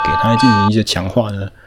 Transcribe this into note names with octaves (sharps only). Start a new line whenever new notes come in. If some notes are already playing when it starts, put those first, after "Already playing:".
Already playing: A5 D6 G6
A5 D6 G6